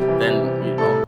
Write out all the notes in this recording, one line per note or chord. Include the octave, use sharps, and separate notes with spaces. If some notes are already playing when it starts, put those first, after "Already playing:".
Already playing: C3 G3 G4
E3
C3
C3
G3
A2 A4